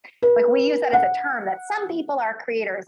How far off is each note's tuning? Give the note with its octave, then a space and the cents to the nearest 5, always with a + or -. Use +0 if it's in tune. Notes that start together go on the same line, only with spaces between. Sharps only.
B4 -40
F#5 -10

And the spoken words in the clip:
Like we use that as a term that some people are creators.